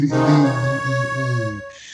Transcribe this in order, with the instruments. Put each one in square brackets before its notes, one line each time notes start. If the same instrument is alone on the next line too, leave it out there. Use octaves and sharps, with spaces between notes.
[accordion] C3 D#3 F3 G#3 D#4
C#5